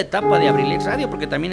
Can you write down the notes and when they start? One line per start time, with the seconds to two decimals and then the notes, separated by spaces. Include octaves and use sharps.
0.21 D3 G#4
0.39 G3 D4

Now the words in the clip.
etapa de Abrilex Radio porque también